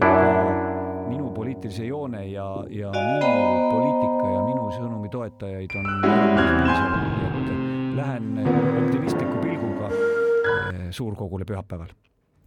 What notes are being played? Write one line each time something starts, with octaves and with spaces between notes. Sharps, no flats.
F#2 D4 E4
F#4 D5 D#5 F5 G#5
B3 C5 D#5 G5 A#5 B5
D7
E6 F#6
G3 G#3 C#4 E4 F#4
E2 E3 C4 F6 F#6 G#6
G#5 C6 G6 E7
F1 A2 D#3
C3
C4
D#2 A#2 B3
G2 F3 A3
C#4
A#4
B5 F#6 G#6